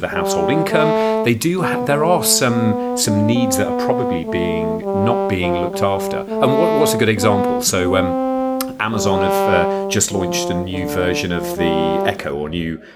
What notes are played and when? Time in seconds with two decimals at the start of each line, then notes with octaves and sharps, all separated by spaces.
0.13 G3
0.71 A3
1.59 B3
1.88 A3
2.48 B3
3.06 D4
3.35 C4
3.66 B3
4.24 A3
4.82 G3
5.41 F3
5.70 G3
6.29 A3
7.17 B3
7.76 C4
8.93 G3
10.11 F3
10.70 D3
11.29 F3
11.57 G3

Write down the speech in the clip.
the household income. They do ha- there are some some needs that are probably being not being looked after. And what, what, what's a good example? So um Amazon have uh, just launched a new version of the Echo or new